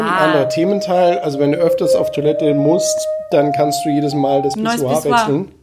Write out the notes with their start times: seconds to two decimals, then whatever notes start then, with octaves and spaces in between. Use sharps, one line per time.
0.14 F5
0.19 D#5
0.94 F5
1.33 D5
1.54 C5
1.73 C5
1.93 D#5
2.13 D5
2.32 D#5
3.31 F5
4.10 G5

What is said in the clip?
ein anderer Thementeil. Also wenn du öfters auf Toilette musst, dann kannst du jedes Mal das Pissoir wechseln.